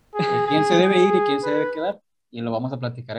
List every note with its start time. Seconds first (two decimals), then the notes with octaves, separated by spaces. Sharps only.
0.15 G#4
0.47 G#4
0.80 G#4
1.44 B4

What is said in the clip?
de quién se debe ir y quién se debe quedar, y lo vamos a platicar